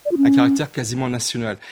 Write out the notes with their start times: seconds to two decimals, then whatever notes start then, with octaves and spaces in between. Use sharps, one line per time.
0.05 D5
0.11 F4
0.18 C#4